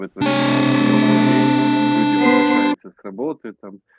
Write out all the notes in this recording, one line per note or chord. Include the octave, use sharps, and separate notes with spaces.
C3 A3 D4 C#5
B3 C5